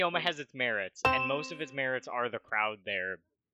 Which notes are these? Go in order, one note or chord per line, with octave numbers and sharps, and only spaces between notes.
C4 E7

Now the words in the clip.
Youma has its merits, and most of its merits are the crowd there.